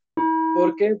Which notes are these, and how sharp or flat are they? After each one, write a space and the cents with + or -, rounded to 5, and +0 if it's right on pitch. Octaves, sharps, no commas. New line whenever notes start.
E4 -40